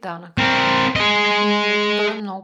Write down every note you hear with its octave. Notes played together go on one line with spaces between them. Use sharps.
C4 A#4
G#4 D#5